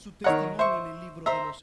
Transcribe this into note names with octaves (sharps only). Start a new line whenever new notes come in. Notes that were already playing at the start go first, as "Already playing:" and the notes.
D#3 C#5 F#5 A#5
C5 E5 C#6
C5 E5 A#5